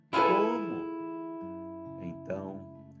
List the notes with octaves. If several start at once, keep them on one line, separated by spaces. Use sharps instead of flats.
E4 F4 G#4 A4 B4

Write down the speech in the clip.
Como? Então,